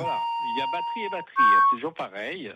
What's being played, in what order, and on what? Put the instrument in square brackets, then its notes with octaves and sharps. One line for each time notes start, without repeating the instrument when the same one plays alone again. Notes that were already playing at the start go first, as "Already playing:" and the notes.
[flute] A#5
[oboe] C#6 [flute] G6